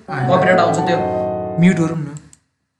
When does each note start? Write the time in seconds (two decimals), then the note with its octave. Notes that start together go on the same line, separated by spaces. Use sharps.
0.08 F#3 G5
0.20 A2 F#5
0.30 E5
0.38 F#3 D#5 F#5
0.53 A2
0.68 D#3 E5 G5
0.78 F#5 A5
0.83 F#3 C5
0.98 F#2 D#5
1.13 D#5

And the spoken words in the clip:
कपिराइट आउँछ त्यो। म्युट गरौँ न